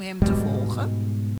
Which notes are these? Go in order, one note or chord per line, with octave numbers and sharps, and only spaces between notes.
G#2 B2 G3 G#3